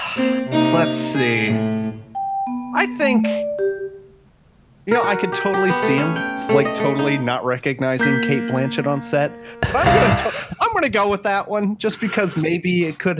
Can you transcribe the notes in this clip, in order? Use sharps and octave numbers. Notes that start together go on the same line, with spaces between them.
A#3 C4
C3 A#3 D#4
G#4
A2
G5
B3
A3
D5
G4
A#4
F#4
G4
G4
B3
A3
C#4
G5
A3
D#5
A3
D#4
A#3 G6 B6
C2 E4 F5